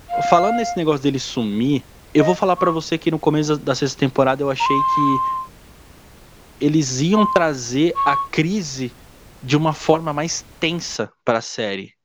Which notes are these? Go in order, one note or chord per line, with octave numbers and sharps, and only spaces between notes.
F5
D#5
C#6
A#5
C6
C6
C#6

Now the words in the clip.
falando nesse negócio dele sumir, eu vou falar pra você que no começo da sexta temporada eu achei que eles iam trazer a crise de uma forma mais tensa pra série.